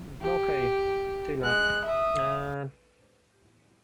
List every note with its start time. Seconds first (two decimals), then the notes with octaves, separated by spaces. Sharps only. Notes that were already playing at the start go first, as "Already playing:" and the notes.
0.22 G4
1.41 G#3 F#6
1.85 E5 D#6